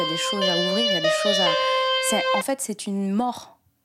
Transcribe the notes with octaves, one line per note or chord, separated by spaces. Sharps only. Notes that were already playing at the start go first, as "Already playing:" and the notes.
Already playing: C5
D5
D#5
D5
C5